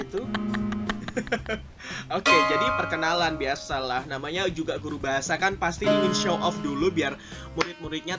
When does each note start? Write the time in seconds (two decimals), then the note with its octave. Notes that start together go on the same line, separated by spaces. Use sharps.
0.22 A#2 G#3
2.26 C#4 D#5 B5 C6
5.84 D3 G#3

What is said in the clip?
gitu Oke, jadi perkenalan biasalah. Namanya juga guru bahasa kan pasti ingin show off dulu biar murid-muridnya